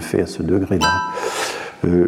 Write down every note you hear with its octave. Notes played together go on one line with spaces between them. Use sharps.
A5 B5 E6 G6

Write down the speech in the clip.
fait à ce degré-là. Euh,